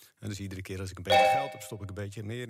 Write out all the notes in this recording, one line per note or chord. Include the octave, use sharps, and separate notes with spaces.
C5 D#5 G5 C#7 E7